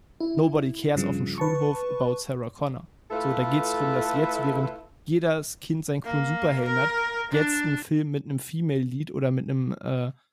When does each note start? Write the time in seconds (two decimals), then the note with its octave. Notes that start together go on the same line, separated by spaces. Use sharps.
0.20 E4
0.96 G2 C#3 F3
1.38 B4 A5 C#6
3.11 A3 E4 F4 A4 B4
6.04 A#3
6.65 A#4
7.31 D4